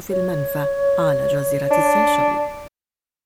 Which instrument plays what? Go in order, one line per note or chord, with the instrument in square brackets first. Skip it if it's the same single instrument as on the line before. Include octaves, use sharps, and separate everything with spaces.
[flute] C#5
[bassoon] D4